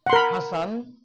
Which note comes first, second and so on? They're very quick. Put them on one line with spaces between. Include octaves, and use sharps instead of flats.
F#5 C6 A#4 B5